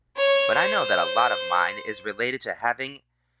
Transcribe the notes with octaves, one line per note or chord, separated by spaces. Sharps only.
C#5
C5